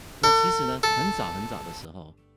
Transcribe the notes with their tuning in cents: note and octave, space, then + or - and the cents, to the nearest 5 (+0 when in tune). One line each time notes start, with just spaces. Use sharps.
A4 +40
A4 -5